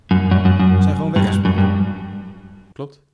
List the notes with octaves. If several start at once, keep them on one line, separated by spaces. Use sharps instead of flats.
F#2
F#2
F#2
F#2
G2
F#2
G2